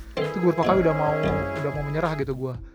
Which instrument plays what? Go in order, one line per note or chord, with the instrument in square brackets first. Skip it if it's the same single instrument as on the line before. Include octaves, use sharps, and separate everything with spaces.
[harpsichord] D3 D#3 C4 [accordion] E4 G#4 [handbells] A#4 B4
[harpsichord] A1 B2 F#4 [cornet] C#4 [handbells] C5 D#5
[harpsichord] C2 F#2 B3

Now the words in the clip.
Itu gue beberapa kali udah mau udah mau menyerah gitu gue.